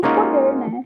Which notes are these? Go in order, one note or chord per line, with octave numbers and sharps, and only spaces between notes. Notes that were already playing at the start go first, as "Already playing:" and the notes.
G#3 A#3 C#4 D#4 F4 F#4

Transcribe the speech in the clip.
de poder, né?